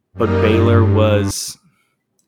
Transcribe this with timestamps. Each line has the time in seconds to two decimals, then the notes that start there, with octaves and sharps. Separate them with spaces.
0.13 F#2 G3 A#3 D#4
0.51 G2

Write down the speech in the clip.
but Baylor was